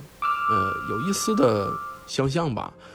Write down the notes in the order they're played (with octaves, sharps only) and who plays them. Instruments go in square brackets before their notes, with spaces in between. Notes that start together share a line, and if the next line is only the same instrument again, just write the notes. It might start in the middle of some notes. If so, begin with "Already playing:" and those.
[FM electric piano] D6 E6 F6